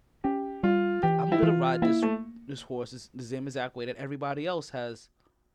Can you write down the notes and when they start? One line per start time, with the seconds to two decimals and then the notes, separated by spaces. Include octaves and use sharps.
0.24 C#4 G4
0.63 G3 F4
1.03 E3 G4
1.32 E4
1.42 E3 F4
1.82 A#3 E4
2.02 A3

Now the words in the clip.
I'm gonna ride this this horse the same exact way that everybody else has